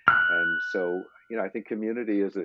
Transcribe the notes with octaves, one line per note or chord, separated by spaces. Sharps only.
F6 F#6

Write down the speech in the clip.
And so, you know, I think community is a